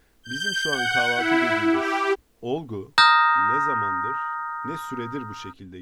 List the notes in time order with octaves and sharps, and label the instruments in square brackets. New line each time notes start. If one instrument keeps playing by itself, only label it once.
[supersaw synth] G6
F#5
E4
G4
[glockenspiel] A#5 D#6 F6 G6 A#6